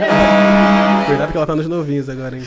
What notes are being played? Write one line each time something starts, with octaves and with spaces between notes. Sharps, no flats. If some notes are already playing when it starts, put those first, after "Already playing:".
C#3 E3 G3 G#3 D#4